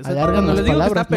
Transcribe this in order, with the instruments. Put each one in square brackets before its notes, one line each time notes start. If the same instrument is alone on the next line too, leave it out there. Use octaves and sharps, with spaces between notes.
[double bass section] D2 G#2 [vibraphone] D#4 A#4 [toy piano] E5 D6